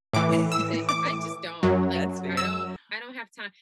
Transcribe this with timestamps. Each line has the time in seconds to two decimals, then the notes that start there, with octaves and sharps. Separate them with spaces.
0.13 A2 E3 D6
0.52 E6
0.89 D6
1.63 F#2 F#3
2.37 E6